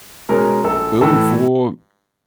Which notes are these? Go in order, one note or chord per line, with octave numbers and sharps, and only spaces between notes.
B2 G#3 C#4 A#4
A#1 A4
A2 E3 A4